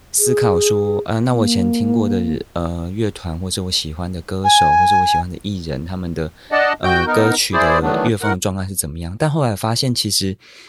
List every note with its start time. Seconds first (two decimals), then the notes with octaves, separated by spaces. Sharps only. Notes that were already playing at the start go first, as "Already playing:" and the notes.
0.19 G#4
1.31 A#3
4.44 G#5
6.52 D4 D5 D#5 F#5 A5
6.84 F#4 G5 G6
7.06 B3 D#4 A#4
7.53 E4 G#4 C5 D5
7.82 D#3 E3 F#3 A3 B3 D4
8.22 A2 A#4 F#5